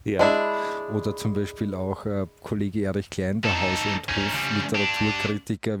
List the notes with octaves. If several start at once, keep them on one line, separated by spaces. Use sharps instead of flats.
G#3 D4 E4
D#4 A4
C#4 D#4
C#3 G3
D4 G4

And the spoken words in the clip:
Ja. Oder zum Beispiel auch äh, Kollege Erich Klein, der Haus- und Hof-Literaturkritiker,